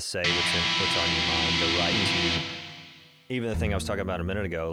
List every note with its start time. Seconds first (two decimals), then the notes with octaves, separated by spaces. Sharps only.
0.25 F2 E3
3.54 E2 A#3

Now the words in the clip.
say what's in what's on your mind, the right Mm. to even the thing I was talking about a minute ago.